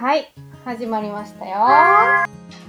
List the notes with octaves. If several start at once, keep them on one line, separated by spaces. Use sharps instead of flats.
G4 F5 C6 G#6